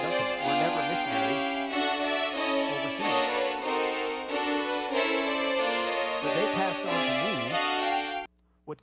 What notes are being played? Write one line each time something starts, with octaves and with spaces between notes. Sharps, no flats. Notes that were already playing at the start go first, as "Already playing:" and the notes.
Already playing: C4 F4 G#4
C5 D5
B3 D4 F4 G#4 F5 G5
F5 G5
C#4 E4 G4
D4 F#4 A4 E5 F#5
D5 E5
C#4 E4 A4 C#5 D#5
D5 E5
A#3 D4 F#4 A4 C#5 D#5
B4 C#5
C4 D#4 F#4 A4 A#4 C5
D4 F#4 A4 A#4
B4
C#4 E4 A4 A#4 C5
C5 D5
A#3 D4 F4 A4
C#5 D#5
D4 G4
C4 F4 G#4 D5 E5
D4 F#4 A4 D#5 F5
F5 G5